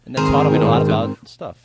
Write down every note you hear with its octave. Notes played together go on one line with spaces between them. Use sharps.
G#2 D#3 C4 G#4 A#4 C5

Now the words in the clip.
And that taught him We a lot to- about stuff.